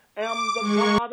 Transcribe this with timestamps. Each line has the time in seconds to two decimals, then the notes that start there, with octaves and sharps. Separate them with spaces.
0.18 D6
0.59 G#3 C#6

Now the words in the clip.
am the God